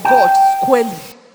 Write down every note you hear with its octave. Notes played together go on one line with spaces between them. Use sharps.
G5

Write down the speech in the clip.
God squarely.